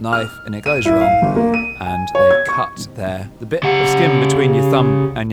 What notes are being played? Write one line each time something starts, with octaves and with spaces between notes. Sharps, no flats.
F6
D#7
E4
F5
G1
A#3
D#7
G#5
C#5
G#6
C#6
C#3 G4 F#5